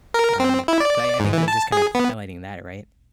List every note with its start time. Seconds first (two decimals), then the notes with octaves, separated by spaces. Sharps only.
0.14 A#4
0.40 C4
0.68 E4
0.80 D5
1.20 G#2
1.33 E3
1.48 A5
1.72 G#4
1.95 B3